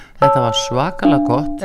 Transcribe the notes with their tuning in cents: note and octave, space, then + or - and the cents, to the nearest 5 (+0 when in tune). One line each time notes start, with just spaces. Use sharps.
C#5 +0 A5 +0 E6 +0
D4 +0 F5 -40